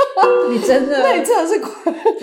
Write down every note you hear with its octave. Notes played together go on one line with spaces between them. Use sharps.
F#4 B4 B5 D6